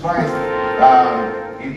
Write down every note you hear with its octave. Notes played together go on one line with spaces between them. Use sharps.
A#3 C4 F4 A4 A#4 G5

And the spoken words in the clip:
Christ. Um, in,